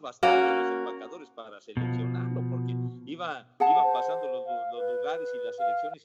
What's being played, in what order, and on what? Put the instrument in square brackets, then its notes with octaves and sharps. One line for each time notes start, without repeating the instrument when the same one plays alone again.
[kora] A#3 C#4 F#4
[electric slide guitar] B2 F3
[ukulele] G#4 F#5 A5
[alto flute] C5
F5
B4
F5